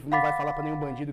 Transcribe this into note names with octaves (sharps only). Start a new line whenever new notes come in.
F5 F#5 B5 D6 A6 B6